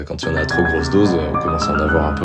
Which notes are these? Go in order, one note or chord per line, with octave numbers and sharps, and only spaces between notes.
C3 G#6
A6
E2 G#6
G#6
C3
A1
A1 D6
D#6
G#2 E6
F6
C#3 F#6